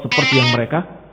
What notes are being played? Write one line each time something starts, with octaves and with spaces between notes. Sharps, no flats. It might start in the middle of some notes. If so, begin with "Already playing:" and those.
B3
C4
D4
D#4